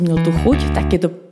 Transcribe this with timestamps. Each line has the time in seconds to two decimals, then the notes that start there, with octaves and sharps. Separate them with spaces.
0.17 E3
0.36 D2
0.52 D2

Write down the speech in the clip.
měl tu chuť, tak je to